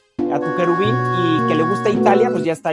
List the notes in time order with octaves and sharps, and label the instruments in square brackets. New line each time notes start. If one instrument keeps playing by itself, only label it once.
[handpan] B3 D4 F4
[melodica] F#4 C#5
[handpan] B2
A#3
A3 B3 F#4
[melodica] E6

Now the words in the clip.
a tu querubín y que le gusta Italia, pues ya está.